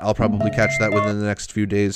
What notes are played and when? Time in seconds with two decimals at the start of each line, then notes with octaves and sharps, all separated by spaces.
0.19 G2 G#3 A#3
0.40 C#3 E5
0.63 C7
0.92 D#5 C#6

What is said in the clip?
I'll probably catch that within the next few days.